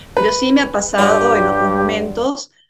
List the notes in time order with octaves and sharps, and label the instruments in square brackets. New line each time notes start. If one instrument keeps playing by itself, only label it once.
[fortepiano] B4
[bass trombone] G2 [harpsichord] F#3 G3 F4 [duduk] G4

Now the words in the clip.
Pero sí me ha pasado en otros momentos